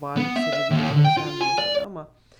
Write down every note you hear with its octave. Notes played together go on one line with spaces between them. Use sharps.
B3
E5
E5
D#2
D3
G5
F4
G#5
D5